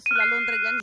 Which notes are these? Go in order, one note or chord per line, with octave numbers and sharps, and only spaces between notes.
F6 F#6 C7 D#7